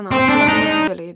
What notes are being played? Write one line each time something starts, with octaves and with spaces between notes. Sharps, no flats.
C4
D4
D#4